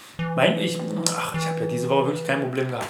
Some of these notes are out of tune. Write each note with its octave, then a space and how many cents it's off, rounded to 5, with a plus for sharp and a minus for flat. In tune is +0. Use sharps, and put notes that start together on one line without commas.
E3 +20
E3 -20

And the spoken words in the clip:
Mein, ich, ach, ich habe ja diese Woche wirklich kein Problem gehabt.